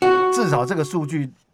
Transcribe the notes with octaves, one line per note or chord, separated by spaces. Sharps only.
F#4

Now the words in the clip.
至少这个数据